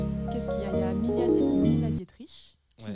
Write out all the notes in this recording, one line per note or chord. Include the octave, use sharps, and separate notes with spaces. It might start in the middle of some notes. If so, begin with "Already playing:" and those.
Already playing: C#2 C#3 F3 G#3 A#4 D#5
F5
C#5 F5
F5
F2 D#3 A#3 A#4 D#5
G#4
F4 A#4
D#4 G#4
C#4
C#4
F2 D#3 A#3 D#4